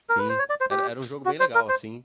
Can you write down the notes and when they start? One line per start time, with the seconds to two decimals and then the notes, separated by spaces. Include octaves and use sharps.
0.09 A#4
0.18 B4
0.29 C5
0.39 C#5
0.50 D5
0.61 C5
0.71 G4
1.25 F#4
1.40 C5
1.55 A#4
1.69 C5